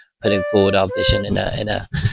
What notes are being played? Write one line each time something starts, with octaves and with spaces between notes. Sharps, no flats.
D5
B4
C5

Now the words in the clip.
putting forward our vision in a in a